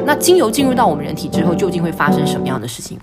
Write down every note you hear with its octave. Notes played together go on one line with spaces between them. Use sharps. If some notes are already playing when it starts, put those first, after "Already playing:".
Already playing: A#1 A2 F#3 A3 C5
F2 D3 G3 A#3
F#1 F#2 D3 G3
F#2 D3 F#3 B3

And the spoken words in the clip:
那精油进入到我们人体之后，究竟会发生什么样的事情？